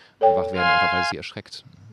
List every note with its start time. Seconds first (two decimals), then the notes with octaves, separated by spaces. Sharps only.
0.21 A4 C#5 G5
0.56 F5 G#5 C6